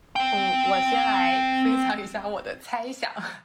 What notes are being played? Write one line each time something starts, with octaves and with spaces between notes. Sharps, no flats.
C4 G5